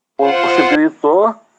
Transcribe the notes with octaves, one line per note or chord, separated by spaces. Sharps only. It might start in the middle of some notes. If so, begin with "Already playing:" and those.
F4 C5 F#5